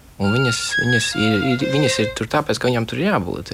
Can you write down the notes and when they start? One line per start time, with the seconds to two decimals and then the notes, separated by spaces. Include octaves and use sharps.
0.24 F6
0.70 G#6
1.14 F5
1.61 C5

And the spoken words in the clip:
Un viņas, viņas, ir, ir, viņas ir tur tāpēc, ka viņam tur ir jābūt.